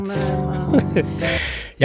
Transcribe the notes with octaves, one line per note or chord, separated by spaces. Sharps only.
E1 D2 D3 C5
G1 G2 E3
E3 C5 E5